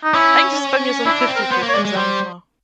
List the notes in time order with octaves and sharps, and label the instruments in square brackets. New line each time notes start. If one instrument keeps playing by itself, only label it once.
[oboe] D#4
[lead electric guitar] C#4 [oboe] E4
[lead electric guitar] D4 [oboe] E4
[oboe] E4
[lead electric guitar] C4
[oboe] A#4
[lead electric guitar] B3 [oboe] C5
[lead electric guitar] A#3
[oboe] C#5
[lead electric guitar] G#3 [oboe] D5
[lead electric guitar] G#3
[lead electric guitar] G3 [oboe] C5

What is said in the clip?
eigentlich ist es bei mir so ein 50-50, sag ich mal.